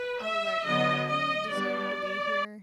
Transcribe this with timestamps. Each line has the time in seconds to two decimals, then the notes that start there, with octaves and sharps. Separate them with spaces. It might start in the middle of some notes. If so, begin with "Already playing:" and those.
Already playing: B4
0.22 E5
0.65 D3 F#3 B3 D#5
1.09 D#5
1.51 G3 B3 D4 D5